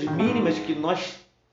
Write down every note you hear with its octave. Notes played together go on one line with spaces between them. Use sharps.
D#3
C#3
A3
G#2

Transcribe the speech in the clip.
mínimas que nós